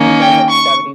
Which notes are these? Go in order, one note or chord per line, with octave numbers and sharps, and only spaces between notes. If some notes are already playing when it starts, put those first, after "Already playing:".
Already playing: D#3 A#3 C#4
G5
C#6